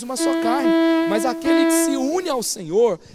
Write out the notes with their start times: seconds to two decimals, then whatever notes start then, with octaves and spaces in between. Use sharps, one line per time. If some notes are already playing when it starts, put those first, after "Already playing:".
0.18 E4
0.61 E4
1.46 E4